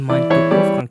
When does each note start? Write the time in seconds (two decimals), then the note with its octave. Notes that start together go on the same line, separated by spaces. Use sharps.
0.09 E3 D5
0.30 E3 C#5
0.51 G3 D5